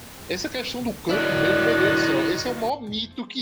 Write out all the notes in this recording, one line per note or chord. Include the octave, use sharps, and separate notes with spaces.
D3 D#3 F#3 E4 C#5 D5 F#6